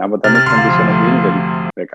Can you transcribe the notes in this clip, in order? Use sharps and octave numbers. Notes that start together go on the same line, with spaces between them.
C3 F6 A6
F6 A6
D2 C6 F6
F5
F3
A3